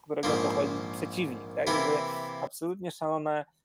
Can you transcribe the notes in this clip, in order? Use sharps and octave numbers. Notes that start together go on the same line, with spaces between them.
A#1 G#2 F3 A#3
C3 E3 A#3 E4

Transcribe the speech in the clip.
którego pochodzi przeciwnik, tak, jakby absolutnie szalone